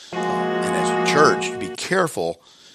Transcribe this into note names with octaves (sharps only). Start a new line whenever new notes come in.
F3 G#3 A#3 F#4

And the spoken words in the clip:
uh, and as a church, to be careful